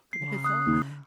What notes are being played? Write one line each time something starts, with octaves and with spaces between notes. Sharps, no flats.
C7
D#6 F#6
D#2